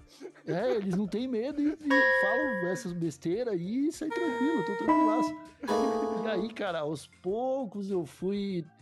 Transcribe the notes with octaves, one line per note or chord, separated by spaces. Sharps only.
C5 B5 C#6 G#6 A#6
A#4
D#4 E5 B5
A3 A#3 D#4 G#4 B4 G#5